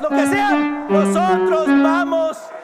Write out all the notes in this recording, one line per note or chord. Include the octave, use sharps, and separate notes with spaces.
C#4
D4
G3
F#3
C#4